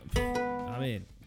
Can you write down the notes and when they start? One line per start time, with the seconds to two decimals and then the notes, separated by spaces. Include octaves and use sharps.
0.16 B3
0.35 B4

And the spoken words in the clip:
A ver,